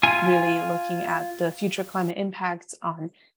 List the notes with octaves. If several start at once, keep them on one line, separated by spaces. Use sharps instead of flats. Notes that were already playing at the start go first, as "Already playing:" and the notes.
F4 G#5